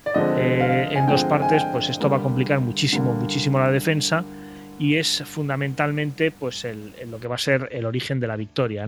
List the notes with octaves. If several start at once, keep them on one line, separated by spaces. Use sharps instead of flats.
D5
D3 F3 G#3 C4 D#5
F5
G#5
D3 F3 G#3 C4 G5
G#5
G5
D3 G3 A#3
D3 G3 A#3